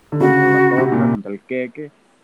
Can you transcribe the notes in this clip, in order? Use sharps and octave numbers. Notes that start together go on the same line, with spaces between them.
D3
C#3 F#4
C3
A#2